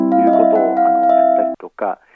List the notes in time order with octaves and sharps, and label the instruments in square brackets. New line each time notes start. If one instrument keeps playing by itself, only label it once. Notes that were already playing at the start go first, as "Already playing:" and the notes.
Already playing: [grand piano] G3 C4 E4
[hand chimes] F5
D#5
E5
F#5
F5
F5
E5